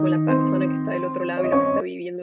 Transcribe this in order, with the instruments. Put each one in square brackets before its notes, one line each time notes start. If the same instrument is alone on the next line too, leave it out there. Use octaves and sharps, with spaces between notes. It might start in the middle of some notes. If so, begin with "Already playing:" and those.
Already playing: [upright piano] D#3 D#4
C4 C5
C#5
D#5
C#4 C#5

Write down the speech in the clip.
con la persona que está del otro lado y lo que está viviendo